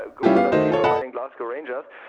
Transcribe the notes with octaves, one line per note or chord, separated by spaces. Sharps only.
G3 C#4 E4 F4 G4
B3 G4 F5
D#3 A3 D#4 F#4 C5
F4 A4 C#5
A4 D#5 F#5 A5 B5